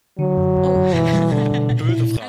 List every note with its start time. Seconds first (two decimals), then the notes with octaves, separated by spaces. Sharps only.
0.19 D3 F#3
0.38 F#2
0.57 F#2
0.76 F#2
0.94 B2 E3
1.13 G3
1.32 B2 D3
1.51 B2
1.70 A#2
1.89 E4